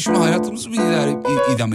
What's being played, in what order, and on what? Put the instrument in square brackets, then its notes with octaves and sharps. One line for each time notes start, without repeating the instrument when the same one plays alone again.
[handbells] A3 D4 F4 B4 F#5
A3 D4 F4 B4 F#5
[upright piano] B4
C#5